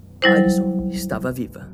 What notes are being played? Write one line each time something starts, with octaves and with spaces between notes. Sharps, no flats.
F#3 G3 E4 C5